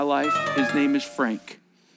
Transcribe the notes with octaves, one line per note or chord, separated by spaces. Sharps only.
E5
D#5
D5
G#5
F5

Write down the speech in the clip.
life. His name is Frank.